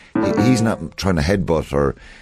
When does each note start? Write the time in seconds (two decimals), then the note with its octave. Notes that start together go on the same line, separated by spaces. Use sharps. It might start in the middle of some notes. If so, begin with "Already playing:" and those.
0.15 A2
0.23 G3
0.30 A3
0.37 G#2